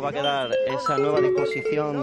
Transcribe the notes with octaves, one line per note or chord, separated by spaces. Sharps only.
G7
C5
B5
E6
G#4
F#4
A4
C7
A4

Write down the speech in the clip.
va a quedar esa nueva disposición